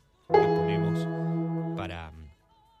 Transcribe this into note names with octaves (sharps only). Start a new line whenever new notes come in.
E3 F4 G#4